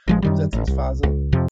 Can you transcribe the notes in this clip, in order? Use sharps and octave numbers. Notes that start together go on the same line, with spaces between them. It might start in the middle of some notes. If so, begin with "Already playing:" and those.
A1 F3 G#3
F#2 D#3 G3
A1
C2
C#2
F2 C3 F3